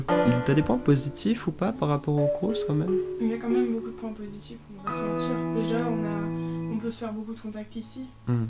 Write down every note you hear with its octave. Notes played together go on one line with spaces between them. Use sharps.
F3 D4 F4 B4 D5
C4
D5
G#4
F#4
F#4
E3 B3 D#6